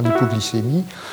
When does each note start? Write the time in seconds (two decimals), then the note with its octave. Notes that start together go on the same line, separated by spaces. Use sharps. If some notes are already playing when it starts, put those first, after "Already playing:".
0.05 E4
0.10 E5
0.15 F#4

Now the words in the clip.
l'hypoglycémie